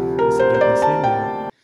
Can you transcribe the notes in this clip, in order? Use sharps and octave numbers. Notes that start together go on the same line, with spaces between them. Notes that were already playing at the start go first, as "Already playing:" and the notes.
Already playing: D2 C3 F3
A#4
C5
C5
D5
A5
G5